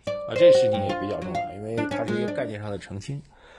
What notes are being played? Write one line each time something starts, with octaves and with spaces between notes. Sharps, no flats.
D5
C5
F#4
G2
F4
F#3
F5
D4
C#4
G#3
D4